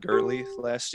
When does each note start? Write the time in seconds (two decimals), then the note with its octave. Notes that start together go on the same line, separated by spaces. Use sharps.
0.12 G4